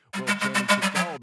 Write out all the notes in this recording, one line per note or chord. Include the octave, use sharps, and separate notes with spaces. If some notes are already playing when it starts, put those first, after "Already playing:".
G3
G#3
G#3
G#3
G#3
G3
F#3